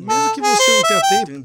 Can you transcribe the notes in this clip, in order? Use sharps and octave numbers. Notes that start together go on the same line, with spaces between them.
A4
G#4
C5
E5
G5